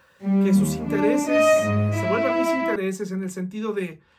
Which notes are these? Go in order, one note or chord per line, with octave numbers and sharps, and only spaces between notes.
G3
D#2
D4
D#5
G#2
E4